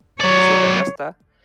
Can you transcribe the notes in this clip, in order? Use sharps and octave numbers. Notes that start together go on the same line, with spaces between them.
F#3 C#5 D5